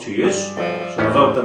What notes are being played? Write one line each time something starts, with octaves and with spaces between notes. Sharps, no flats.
G2 G#4 D5
B1 F3 D5 E5
E2 A2 B3 C#4 D#4 G4 F5